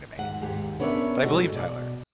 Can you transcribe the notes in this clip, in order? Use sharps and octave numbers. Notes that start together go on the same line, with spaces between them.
D#2 G#2 F#5
D#2 G#2 G4
B3 C#4 D4 A#4 C#5 E5
G2 B2 G#3 D#4 F#4 A4
B2 D5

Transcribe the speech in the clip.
to me. But I believe Tyler.